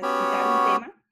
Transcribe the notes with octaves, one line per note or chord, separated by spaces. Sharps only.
B3 C#4 F#4 G4 C#5 B5